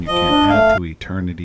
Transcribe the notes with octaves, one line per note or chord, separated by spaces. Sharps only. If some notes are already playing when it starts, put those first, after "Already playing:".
F3 D#5
D4
A3 F5